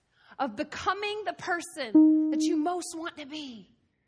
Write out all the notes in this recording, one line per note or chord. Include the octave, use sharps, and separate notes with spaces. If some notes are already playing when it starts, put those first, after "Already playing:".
D#4